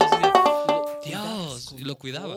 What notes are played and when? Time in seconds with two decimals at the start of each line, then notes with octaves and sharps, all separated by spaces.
0.01 A4
0.12 A4
0.23 G4
0.35 F#4
0.46 D4
0.69 D4